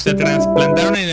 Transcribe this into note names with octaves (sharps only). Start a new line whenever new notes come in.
G3
E4
E4
B4
E4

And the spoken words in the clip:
sea, trasplantaron el